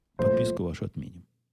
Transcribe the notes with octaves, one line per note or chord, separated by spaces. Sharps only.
C2 A#2 F3 A3 C5